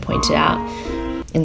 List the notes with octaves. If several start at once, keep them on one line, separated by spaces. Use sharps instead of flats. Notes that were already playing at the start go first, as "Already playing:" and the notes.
A#3 G#4 C6 C#6 D#6
A#5
C4 E4 A#4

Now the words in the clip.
pointed out in